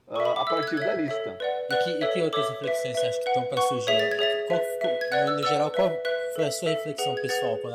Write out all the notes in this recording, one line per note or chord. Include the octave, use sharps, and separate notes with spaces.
A4 E5 C#6
B5
D6
A4 E5 E6
E6
G#6
F#6
A4 C#5 E5 G#6
A4 C#5 E5
B4 D5 F#5
B4 D5 F#5 F#6
A4 C#5 E5
A4 C#5 E5 D6
B4 E5
B4 E5
B4 F#5
B4 F#5 C#6
G#4 C#5 E5 B6
A6
G#6
G#4 C#5 E5 A6
B4 E5
B4 E5
G#6
B4 D5 F#5 F#6
E6
B4 D5 F#5 E6
B4 E5
B4 E5 F#6
A4 E5
A4 E5
G#4 B4 F#5
G#6
G#4 B4 F#5 A6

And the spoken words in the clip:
uh, a partir da lista. E que, e que outras reflexões você acha que estão para surgir? Qual, no, no geral, qual foi a sua reflexão pessoal quando